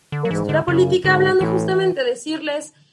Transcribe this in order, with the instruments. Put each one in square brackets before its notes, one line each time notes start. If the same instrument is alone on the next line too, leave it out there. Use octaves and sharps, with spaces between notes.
[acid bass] D3
F#3
[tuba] G#2 [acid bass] E3
[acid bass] D3
[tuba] F#2 [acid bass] C#3
[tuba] G#2 [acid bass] D3
[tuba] A2 [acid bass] E3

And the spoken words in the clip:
postura política hablando justamente, decirles